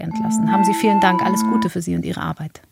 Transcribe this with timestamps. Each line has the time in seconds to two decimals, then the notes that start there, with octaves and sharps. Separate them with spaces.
0.11 A3
0.48 E4 A5
0.84 E4 A5
1.02 B5
1.21 A3